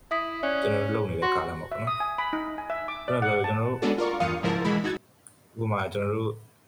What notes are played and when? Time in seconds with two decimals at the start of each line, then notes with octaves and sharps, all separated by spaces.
0.11 E4 E5 D#6 B6
0.43 C#4 D5 F#6
0.63 G#4
1.22 F#4 C6
1.72 E5
1.87 D#6
2.00 G#5
2.18 B5
2.33 D#4
2.58 G#5
2.70 E5
2.88 D6
3.08 D5
3.22 F#5
3.44 A5
3.82 G#3 B3 C#4 D4 F#4 A4
3.98 F4 A#4 D5 C#6
4.20 E2 G2 F4 F5 D#6 C#7
4.43 C#2 G#2 F3 E4 A#4 A5
4.64 B2 E3 G#3 E4 B5
4.84 D#4 F#4 G#6 A6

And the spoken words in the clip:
ကျွန်တော်တို့လုပ်နေတဲ့ကာလမှာပေါ့နော်ခုနကပြောလို့ကျွန်တော်တို့ဥပမာကျွန်တော်တို့